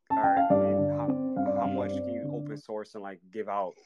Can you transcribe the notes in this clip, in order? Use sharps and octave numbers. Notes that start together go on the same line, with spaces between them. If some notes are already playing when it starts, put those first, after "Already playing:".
A5
G5
F5
G2 D5
D3
C4
G2 F5
D5
F5
G2
C5
D5
C4
D3